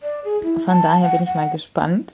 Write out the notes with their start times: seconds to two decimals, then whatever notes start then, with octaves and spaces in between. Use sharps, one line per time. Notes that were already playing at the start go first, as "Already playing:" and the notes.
0.03 D5
0.25 G#4
0.43 E4
0.68 A5
1.03 F#5
1.27 F#5